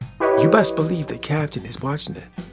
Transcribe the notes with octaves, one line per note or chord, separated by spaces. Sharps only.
E4 G4 B4 C#5 D#5